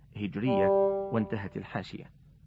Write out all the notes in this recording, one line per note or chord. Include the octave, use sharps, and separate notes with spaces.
G3